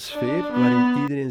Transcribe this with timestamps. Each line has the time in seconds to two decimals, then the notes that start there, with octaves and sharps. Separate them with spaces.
0.12 D4
0.52 B3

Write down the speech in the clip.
sfeer waarin iedereen